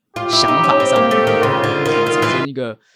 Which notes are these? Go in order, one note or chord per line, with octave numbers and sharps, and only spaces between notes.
F4 G4
E4
D#4
C#4
C4
A#3
A3
D#3
C#3 F4
D3
D#3
D#3
E3